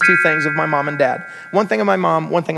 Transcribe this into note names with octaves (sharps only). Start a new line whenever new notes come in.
F6 G6 G#6 B6 C#7 D#7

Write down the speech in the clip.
two things of my mom and dad one thing of my mom, one thing